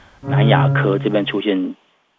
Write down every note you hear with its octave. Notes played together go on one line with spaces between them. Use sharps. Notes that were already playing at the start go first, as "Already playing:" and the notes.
C#3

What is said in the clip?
南亚科这边出现